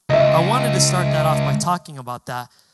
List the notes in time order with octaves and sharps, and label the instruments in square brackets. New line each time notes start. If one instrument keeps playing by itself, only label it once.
[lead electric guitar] C#2 [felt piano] D#5 E5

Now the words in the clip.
I wanted to start that off by talking about that